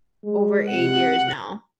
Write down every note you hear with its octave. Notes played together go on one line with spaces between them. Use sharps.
G#3
C3 F#5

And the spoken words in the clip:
over eight years now.